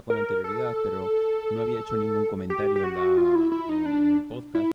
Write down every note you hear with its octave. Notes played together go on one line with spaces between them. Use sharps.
A#4
A4
G4
G4
F#4
F4
E4
E4
D#4
D4
E4